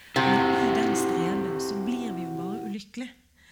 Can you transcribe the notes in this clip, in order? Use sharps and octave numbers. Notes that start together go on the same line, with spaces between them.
C3 E4 F#4 G4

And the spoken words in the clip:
Men i den streben så blir vi jo bare ulykkelige.